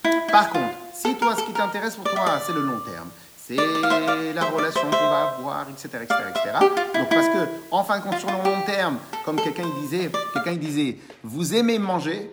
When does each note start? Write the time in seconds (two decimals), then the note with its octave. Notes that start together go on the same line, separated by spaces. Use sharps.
0.04 E4
0.28 E4
0.54 F4
1.05 A4
1.22 A#4
1.38 A4
1.55 A#4
2.05 D5
2.16 E5
2.26 D5
3.58 D5
3.75 D5
3.83 F5
3.90 C5 E5
4.07 D5 F5
4.41 C5 E5
4.58 D5
4.76 C5 E5
4.92 C5 E5
6.10 D5 F5
6.35 C5 E5
6.61 G4
6.77 F4
6.94 E4
7.11 E4
8.12 F4
8.28 F4
8.45 G4
9.13 A4
9.38 A4
9.63 C5
10.14 D5
10.36 F5